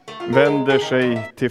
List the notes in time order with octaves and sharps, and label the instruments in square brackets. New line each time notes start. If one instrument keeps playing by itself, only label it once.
[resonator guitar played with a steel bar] A3
F4
A#4
G#3
G#4
D#3
F2
E5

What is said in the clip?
vänder sig till